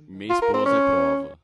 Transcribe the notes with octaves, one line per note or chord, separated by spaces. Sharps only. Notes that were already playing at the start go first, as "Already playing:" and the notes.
F4
A#4
C4
C#4